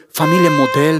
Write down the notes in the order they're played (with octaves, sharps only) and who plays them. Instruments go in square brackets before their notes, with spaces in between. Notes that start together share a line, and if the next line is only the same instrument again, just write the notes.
[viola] C5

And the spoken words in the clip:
familie model